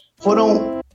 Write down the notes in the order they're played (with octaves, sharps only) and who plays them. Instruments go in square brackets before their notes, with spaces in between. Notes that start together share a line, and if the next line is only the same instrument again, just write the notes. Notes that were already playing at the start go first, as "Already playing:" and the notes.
[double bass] C4 E4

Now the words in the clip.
Foram,